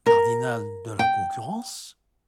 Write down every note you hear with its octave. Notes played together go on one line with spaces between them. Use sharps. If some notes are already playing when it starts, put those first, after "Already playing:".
A#4
G5